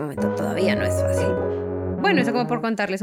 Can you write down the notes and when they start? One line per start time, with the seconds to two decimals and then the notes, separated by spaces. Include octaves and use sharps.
0.17 G#2 B4
0.58 D#5
0.77 F#2 D#5
0.97 C#5
1.18 B4
1.37 F#2 G#4
1.98 F#3
2.18 C#3
2.37 D#3